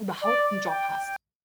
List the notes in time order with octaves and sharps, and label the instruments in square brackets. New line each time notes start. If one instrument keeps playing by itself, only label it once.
[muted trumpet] D5
G5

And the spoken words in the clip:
überhaupt einen Job hast.